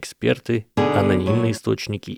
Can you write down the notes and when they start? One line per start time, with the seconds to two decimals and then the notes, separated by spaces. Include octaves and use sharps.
0.77 B2 D3 B3 D#4 G#4
1.26 A2 F#3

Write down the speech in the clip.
эксперты, анонимные источники,